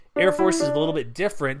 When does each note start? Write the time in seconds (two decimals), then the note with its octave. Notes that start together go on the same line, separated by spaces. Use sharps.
0.16 D4
0.39 E4
0.60 D4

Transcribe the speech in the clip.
Air Force is a little bit different.